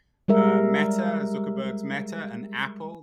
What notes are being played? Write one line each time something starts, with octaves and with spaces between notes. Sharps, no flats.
G3 G#3 A#4 E5